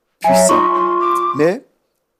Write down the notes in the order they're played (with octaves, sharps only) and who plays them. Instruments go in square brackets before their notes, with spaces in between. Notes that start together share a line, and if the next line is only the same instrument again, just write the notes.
[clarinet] F#3 [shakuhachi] E5 [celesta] G#5
[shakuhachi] D#4 [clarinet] F4 [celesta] C#6
[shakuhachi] C6
D6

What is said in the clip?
puissant. Mais